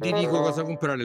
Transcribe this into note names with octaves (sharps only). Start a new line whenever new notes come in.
A2
G#3
B2
D3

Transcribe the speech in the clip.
ti dico cosa comprare